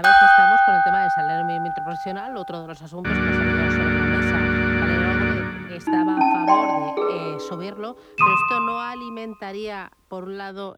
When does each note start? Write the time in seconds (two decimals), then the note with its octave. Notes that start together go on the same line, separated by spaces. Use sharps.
0.04 G5 D#6 F#6 G6
3.05 D2 G#2 F#3 A#3 F#4 D5
5.87 D#4
6.17 C#4 A5
6.48 D5 G5 C6
6.97 G#4 B4
8.18 C6 D#6 D#7 E7